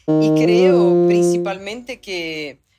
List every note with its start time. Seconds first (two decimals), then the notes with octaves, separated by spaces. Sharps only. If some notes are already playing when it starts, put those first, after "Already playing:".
0.08 D#3
0.46 F3
0.59 F#3
0.72 F3